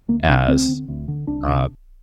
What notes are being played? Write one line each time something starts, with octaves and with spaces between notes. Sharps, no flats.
D2 A#3
C3 D4
D2 C4
D3
D2
D3
C2 D4
C3